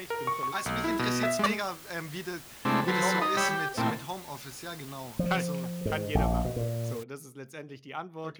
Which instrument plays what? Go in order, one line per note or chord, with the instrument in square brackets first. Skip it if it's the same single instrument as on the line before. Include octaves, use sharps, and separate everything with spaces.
[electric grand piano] A#4
C#6
C#6
B1
E4
B2
E5
G#3
[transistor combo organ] C3 G#3 A3 C4 D4 E4
F#3 A4 B4 C5
D#4 D#5
G3 G4 C#5 B5 E6
G4
A#2 A3 C4 E4
[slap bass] F3
G#2
A#1
B2
A#2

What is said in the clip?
Ich bin völlig. Also mich interessiert es mega, ähm, wie, de, wie das so ist mit, ja. mit Homeoffice, ja, genau. Kann, also, kann jeder machen. So, das ist letztendlich die Antwort.